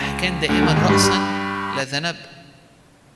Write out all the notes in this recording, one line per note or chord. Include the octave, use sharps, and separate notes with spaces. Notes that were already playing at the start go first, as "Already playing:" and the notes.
Already playing: C#2 C#3
D2 D3
D#2 D#3
G#2 G#3
G2 G3
G2 G3